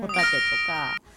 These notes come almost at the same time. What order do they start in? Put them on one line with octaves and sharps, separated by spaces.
D#6 D7 A#6 F6